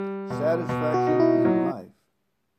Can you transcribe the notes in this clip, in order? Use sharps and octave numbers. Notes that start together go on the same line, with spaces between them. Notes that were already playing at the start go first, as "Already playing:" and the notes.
Already playing: G3
B2
B2
F#4
D#4
E4
F#3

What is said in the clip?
Satisfaction in life.